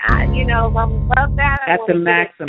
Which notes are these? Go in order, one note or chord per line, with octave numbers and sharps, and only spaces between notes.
G1 C#2